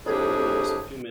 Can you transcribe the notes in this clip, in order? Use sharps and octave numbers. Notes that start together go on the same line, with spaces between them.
F2 A2 A#3 D4 G4 G#4